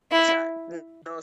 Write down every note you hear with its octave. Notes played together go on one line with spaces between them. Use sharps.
E4